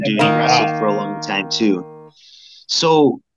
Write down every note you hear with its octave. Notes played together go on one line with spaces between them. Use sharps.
D#3 A#3